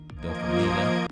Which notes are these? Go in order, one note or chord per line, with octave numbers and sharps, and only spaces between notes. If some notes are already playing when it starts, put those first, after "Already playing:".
F3 A#3 D#5 G#6 D7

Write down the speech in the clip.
tengo comida,